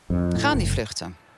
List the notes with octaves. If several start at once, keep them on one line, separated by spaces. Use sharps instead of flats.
F2
A2
F#1